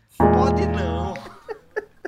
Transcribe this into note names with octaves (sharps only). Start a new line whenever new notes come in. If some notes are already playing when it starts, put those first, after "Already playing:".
E2 A#2 G#3